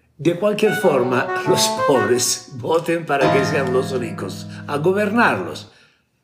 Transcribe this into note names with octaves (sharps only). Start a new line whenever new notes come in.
F#5
G3
F#3
F#4
A3
C5
F#4
G#2 E3 D#5 F5 A5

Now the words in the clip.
de cualquier forma los pobres voten para que sean los ricos a gobernarlos?